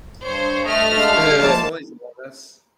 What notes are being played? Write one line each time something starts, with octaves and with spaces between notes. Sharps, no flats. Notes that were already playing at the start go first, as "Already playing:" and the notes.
G2 C5 C#5
A3 D#5 F6
G#3 D4 F5
F3 G#3 A#3 A5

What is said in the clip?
Suas considerações, é, Mogas.